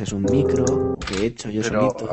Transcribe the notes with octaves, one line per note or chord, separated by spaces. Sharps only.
F2 C3 G3 B4
G#4
G4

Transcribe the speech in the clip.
Es un micro que he hecho yo Pero, solito.